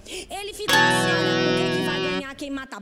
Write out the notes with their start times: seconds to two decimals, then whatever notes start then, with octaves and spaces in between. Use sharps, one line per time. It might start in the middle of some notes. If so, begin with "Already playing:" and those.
0.69 B2 E3 F#3 C#5 A5